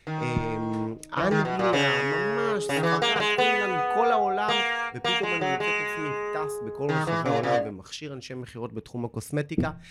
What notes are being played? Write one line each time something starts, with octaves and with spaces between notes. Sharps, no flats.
D#3
E3
D#3
B2
A#2
C#3
C#3
D#3
E3
A#3
A#3
G#3
B3
A#3
A#3
G#3
F#3
G#3
D#3
E3
C#3
A#2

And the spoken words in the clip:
אמ, אנגליה, ממש, ספרד, פינלנד, כל העולם, ופתאום אני מוצא את עצמי טס בכל רחבי העולם ומכשיר אנשי מכירות בתחום הקוסמטיקה.